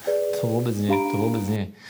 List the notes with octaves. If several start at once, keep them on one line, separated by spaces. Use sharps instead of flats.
G#4 B4 D5
D4 G4 F5 A#5 B5 D7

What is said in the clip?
To vôbec nie, to vôbec nie.